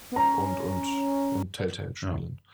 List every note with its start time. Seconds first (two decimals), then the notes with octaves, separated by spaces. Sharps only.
0.12 B3
0.16 C#4 A#5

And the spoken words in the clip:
und, und, und Telltale spielen.